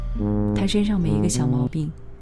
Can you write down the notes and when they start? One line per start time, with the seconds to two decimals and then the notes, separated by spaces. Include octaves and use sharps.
0.19 G#2
1.05 G#2
1.34 B2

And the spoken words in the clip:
他身上每一个小毛病，